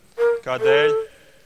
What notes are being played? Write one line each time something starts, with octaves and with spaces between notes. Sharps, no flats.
A#4
A4